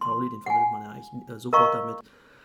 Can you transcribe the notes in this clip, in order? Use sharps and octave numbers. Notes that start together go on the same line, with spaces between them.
C6
F#5 G#5
A#4 D#5 F5 A#5 C#6